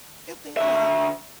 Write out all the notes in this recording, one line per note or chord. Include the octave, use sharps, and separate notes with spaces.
D3 E5